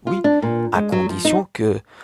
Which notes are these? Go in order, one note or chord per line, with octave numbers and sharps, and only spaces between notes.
F4
D4
A#2
G#3
F#3
F3
D#4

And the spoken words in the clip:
Oui, à condition que